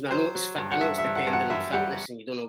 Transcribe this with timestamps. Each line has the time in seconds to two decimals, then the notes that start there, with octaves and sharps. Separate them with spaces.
0.11 F#3 C5
0.35 F#3
0.58 G2
0.71 F#5
0.81 G2 E5
0.98 E5
1.04 G2
1.16 F#5
1.27 G2
1.33 F#5
1.50 F#2 E5
1.73 G3 F#5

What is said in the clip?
And I know it's fit, I know it's dependent on fitness, and you don't know